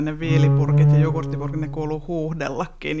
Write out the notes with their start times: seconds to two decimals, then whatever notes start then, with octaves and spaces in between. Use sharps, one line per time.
0.24 C#3
0.67 D3
1.11 C#3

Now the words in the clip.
ne viilipurkit ja jogurttipurkit, ne kuuluu huuhdellakin,